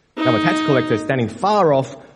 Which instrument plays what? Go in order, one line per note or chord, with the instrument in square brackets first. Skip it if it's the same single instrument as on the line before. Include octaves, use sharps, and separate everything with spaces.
[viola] D#4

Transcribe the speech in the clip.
Now a tax collector standing far off